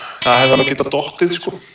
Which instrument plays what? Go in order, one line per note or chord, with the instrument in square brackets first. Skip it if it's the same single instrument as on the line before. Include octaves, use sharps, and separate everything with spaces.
[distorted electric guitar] E4